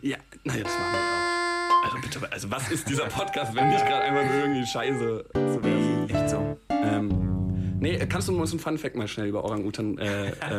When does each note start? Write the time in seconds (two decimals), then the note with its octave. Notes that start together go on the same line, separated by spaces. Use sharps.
0.65 E3 F4
0.94 D5
1.70 C6
2.93 A#4
3.12 G5
3.58 G#4 G5
4.81 G#4
5.35 C#3 A#3 D4 G4 B4
5.62 E3 A3 B3 D4 F#4
6.10 D2 A2 D3 D4 E5
6.70 C#4 D4 F5
7.10 G#1 F#2